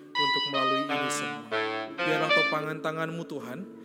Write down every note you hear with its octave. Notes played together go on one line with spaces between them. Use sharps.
B5
D#5
D3
A2
F3
D5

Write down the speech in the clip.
untuk melalui ini semua. Biarlah topangan tanganmu Tuhan